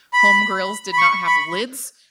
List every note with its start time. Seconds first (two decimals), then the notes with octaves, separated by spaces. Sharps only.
0.13 B5
0.93 B5
0.98 C#6
1.27 B5